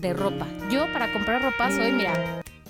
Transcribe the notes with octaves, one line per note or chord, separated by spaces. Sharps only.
F3 D4 D#4
A#4
G3 C#4
E3 C5 D#5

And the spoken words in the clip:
de ropa. Yo para comprar ropa soy, mira,